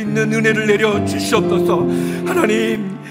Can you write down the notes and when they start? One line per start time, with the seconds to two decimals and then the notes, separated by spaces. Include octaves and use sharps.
0.06 D3
0.50 A3
0.93 G2
1.36 F3
1.79 C3
2.23 F4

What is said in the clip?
있는 은혜를 내려 주시옵소서. 하나님